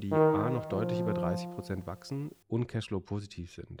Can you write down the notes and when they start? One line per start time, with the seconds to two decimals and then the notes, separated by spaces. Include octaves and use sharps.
0.11 D#3
0.71 F3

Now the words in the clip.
die A noch deutlich über 30 Prozent wachsen und Cashflow positiv sind.